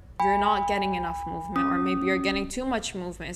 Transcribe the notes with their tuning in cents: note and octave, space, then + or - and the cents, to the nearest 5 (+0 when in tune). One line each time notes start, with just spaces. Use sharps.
G#5 -40 B5 +0
C#4 -10 D#6 +0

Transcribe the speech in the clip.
you're not getting enough movement or maybe you're getting too much movement.